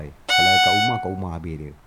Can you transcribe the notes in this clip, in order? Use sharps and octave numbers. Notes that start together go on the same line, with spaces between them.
F#5